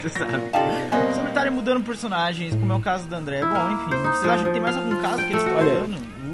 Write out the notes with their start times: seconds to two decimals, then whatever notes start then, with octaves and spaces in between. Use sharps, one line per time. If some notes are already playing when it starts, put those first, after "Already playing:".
0.15 A#2 F#3 A#6
0.53 D#4 F4 G4 A4 D5 F5 G5 A5
0.92 B2 G3 G#3 A#3 C4 A#4 D#5 G#5
2.52 A2
3.42 E4
3.55 A#3
3.91 C5
4.04 D#4
4.24 F3
4.45 F3
4.67 F5
4.91 F4
5.18 G5
5.33 A3
5.46 F#4
5.61 C5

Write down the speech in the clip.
Você sabe o que, que é. Sobre estarem mudando personagens, como é o caso da André. Bom, enfim, vocês acham que tem mais algum caso que eles estão Olha, mudando?